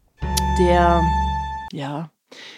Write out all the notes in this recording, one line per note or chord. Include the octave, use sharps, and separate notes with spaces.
C#2 F#3 A5